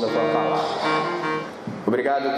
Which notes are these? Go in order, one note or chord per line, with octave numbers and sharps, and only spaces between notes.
D#3
D#3
F3
D#3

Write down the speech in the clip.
da tua palavra. Obrigado,